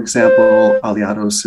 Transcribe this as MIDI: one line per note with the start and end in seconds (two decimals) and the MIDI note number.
0.20 0.76 72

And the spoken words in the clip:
example. Aliados